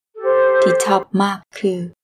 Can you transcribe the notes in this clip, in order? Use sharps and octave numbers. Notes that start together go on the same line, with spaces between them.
G4 A4 C5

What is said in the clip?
ที่ชอบมากคือ